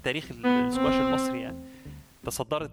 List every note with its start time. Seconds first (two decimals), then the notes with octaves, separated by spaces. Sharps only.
0.44 B3
0.74 C4